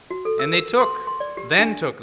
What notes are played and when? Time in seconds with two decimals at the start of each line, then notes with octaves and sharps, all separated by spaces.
0.10 F#4
0.25 A4
0.39 E6
0.53 A#4
0.80 C6
1.07 C6
1.20 D5
1.37 G4
1.59 D4